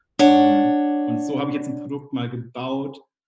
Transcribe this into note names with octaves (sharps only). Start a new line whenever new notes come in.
D4 C#5 F#5